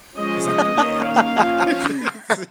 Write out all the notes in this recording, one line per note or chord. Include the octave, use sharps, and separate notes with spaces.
F3 G#3 C#4 D#5
D#5
D#3 A#3 C#4
F5
F3 C#4